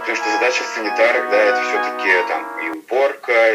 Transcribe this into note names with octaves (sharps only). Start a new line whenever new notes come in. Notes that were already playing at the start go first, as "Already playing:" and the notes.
Already playing: A#3 E4
G#5
B3 D#4 F#4 G#5
F#5
G#5
A#3 C#4 E4 A#5